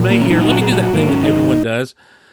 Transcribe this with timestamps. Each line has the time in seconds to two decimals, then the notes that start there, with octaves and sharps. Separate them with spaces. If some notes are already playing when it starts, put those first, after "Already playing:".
Already playing: A#2 F#3
0.11 A#3
0.21 C#4
0.30 A#2 F#3 D#4
0.41 D#4
0.51 F#4
0.62 G#4
0.72 F#4
0.83 F#4
0.92 G#2 D#3 F#3 A#3
1.09 C#4
1.24 D#4